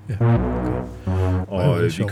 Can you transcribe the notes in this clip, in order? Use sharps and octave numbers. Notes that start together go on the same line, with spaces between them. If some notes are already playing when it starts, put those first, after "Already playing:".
A#2
B1
F#2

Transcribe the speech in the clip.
ja. Okay. Hvor er Og øh, vi sjovt.